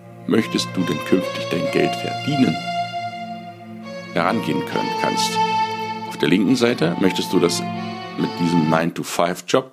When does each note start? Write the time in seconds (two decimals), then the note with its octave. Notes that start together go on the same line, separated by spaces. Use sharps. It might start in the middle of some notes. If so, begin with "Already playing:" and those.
Already playing: A#2 F3
0.35 C5
0.79 C5
1.22 C#5
1.66 F5
2.96 A2 F3
3.83 C#5
4.27 A#4
4.70 A4
6.45 A2 F3 F#4
6.89 A4
7.32 F4
7.75 F#4
8.19 A4